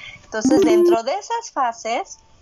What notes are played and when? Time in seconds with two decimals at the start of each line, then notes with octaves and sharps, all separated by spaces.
0.45 C4
0.51 D#4
0.57 G4
0.63 D#4
0.70 F4